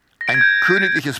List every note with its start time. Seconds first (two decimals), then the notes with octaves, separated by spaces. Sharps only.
0.21 A#6
0.28 D7
0.34 G#6
0.41 G6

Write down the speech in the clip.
ein königliches